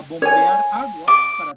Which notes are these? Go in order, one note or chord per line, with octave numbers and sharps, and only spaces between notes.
C#5 G#5
D6